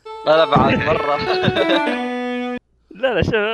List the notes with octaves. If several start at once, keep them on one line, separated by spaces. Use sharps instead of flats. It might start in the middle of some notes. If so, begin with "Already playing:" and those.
A4
A4
A4
F#4
E4
D4
B3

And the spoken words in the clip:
لا لا بعد مرة. لا لا شو